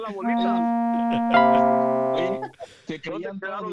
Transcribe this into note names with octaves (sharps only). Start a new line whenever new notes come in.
A#3
C3 F5 B5